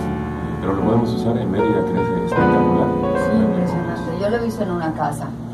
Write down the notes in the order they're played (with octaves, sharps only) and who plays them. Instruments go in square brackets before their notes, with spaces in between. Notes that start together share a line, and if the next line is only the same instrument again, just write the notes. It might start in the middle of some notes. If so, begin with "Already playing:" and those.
Already playing: [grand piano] D#2 D3 F#3 A3
B2 F#3 A3
A#4
A#4
C5
F2 D3 F3 G#3 B3 B4
C#5
C5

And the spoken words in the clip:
Pero lo podemos usar, en Mérida crece espectacular. Sí, impresionante. Yo lo he visto en una casa,